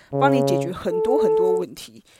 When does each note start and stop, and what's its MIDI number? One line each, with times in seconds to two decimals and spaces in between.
0.13 0.65 49
0.91 1.59 69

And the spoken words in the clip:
帮你解决很多很多问题。